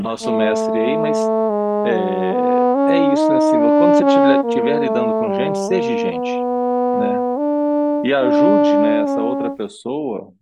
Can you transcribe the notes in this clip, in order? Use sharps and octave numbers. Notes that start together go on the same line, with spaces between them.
A3
G#3
F#3
B3
C#4
D#4
D4
C#4
A#3
A3
G3
A#3
B3
D4
D4
C#4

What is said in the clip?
nosso mestre aí, mas é, é isso, né, assim, quando você estiver lidando com gente, seja gente, né? E ajude, né, essa outra pessoa,